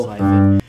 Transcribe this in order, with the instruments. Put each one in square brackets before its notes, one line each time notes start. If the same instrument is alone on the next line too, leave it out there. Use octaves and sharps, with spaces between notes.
[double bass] G2